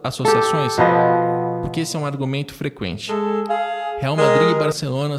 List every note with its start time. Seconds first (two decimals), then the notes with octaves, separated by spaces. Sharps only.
0.25 G4 A4
0.78 B2 F3 B3 D#5
3.09 G#3 A4
3.50 G#4 F5
4.18 G#3 G4 A#4 D#5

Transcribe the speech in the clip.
associações, porque esse é um argumento frequente. Real Madrid e Barcelona